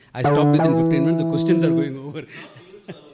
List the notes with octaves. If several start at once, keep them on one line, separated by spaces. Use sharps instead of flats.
D3
E3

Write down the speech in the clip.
I stopped within 15 minutes. The questions are going over.